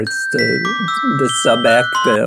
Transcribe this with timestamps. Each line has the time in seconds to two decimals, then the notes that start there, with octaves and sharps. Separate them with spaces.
0.07 G6
0.39 B6
0.65 D6
0.88 E6
1.29 G7
1.68 F#6
1.95 C6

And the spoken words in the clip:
it's the the subek, the